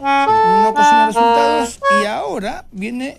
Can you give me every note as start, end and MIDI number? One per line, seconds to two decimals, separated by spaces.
0.02 0.25 61
0.26 0.67 69
0.75 1.04 62
1.15 1.62 58
1.84 1.98 73